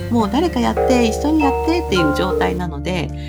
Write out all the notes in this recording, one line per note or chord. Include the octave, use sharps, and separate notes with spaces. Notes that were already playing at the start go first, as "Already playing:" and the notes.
G#4 A#4 C5 D5 F#5 G5
A#4 F#5 A#5 E7
C5 G5 C6 F6
A4 A#4